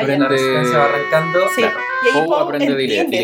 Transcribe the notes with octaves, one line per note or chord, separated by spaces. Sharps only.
E4
F4
E4
D#4
E4
F#4
B4
C5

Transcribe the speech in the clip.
aprende- La resistencia va arrancando. Sí. Claro. Y ahí Poe Poe aprende entiende, sí.